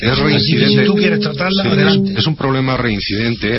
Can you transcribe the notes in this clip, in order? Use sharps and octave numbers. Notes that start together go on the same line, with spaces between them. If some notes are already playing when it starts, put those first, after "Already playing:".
G#3
G#3
G3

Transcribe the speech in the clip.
Es reincidente. si tú quieres tratarla, adelante. Es, un problema reincidente.